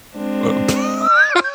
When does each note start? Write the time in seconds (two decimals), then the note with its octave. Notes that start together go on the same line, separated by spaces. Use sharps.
0.16 G#3 C4 D4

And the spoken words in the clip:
Äh,